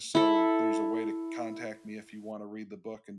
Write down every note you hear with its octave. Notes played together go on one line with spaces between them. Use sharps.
E4 A4